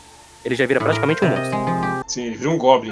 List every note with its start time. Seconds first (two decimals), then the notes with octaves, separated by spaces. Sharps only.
0.80 A2
0.92 A#4
1.08 C5
1.22 C3
1.36 D#5
1.52 G#3
1.67 F3
1.83 G4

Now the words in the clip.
ele já vira praticamente um monstro. Sim, ele vira um Goblin.